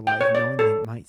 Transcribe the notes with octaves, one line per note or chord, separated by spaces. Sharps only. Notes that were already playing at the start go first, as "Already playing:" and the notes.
G5
C#5
D5
A4